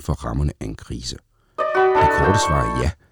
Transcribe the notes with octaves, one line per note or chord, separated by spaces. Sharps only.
D5 D#5
F#4 B5
D4 E4 A4 D#5
E5 G5 C6
C#6